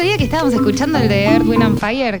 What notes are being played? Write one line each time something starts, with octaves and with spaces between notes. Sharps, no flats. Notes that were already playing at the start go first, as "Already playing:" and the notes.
B2
B4
G#2 C4 C#4 E6
E2 G2 C3 A3 F#5
A3 D4 E4
D#2 A2 C#3 B3 A#4 C6